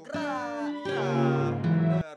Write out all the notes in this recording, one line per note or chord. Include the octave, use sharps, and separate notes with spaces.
D4
B5
C#3 A#3 F4 G4 C#5
G#2
E3 F#3 E5